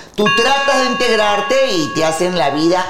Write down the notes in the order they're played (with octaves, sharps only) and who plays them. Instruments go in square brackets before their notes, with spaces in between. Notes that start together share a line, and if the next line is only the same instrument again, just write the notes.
[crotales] C#6 G#6 F7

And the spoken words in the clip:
tú tratas de integrarte y te hacen la vida